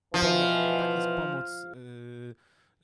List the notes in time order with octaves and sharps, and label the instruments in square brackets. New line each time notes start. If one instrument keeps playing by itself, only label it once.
[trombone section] B2 E3 [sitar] F3